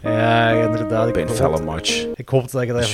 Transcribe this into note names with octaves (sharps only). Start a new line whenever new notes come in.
D#4
D#4
C5
G#4
A#3